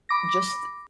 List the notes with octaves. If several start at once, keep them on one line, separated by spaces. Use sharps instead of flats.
B5 D6 A#6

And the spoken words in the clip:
just